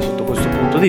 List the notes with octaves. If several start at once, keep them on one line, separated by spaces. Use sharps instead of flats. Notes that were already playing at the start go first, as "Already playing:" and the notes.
Already playing: B2 G3 C#4
E2 C#3 E3
A4
G4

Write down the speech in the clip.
sotto questo punto di